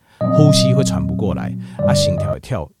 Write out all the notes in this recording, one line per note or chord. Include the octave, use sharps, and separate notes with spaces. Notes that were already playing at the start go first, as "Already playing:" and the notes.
A#2 F#3 C4 D#5
G2 D3 G3 D5
D#5